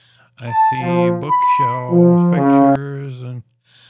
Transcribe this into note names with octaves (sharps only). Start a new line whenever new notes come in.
A5
F3
B5
F3
C#3